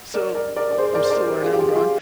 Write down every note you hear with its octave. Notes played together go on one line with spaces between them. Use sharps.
A#4 D5
A#4 D5
A#4 D5
D5
G#4 C5
A#4 D5
C5
A#4 D5
G4 A#4
F4 G#4
G4
F4 G#4
F4 G#4